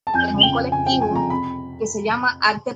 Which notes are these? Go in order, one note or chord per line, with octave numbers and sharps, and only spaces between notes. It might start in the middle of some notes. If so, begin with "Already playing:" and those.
A5
F2 G#5
C#3
G5
F2
C#3 G#5
G5
F3
G#5
F2 A#5
C3 B5